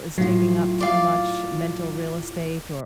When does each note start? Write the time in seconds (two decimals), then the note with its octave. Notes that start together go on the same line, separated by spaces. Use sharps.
0.18 A2 F#3 F4
0.80 D5 F5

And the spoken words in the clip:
is taking up too much mental real estate or,